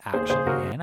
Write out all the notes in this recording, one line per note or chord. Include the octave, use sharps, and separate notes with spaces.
D#2 G#4 C5
C#3 G#4 C5
C#3 F#4 A#4